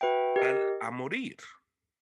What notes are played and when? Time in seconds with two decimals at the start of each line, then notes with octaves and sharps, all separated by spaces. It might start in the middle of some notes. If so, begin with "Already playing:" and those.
0.01 F#4 B4 E5 G5
0.36 G4 A#4 D#5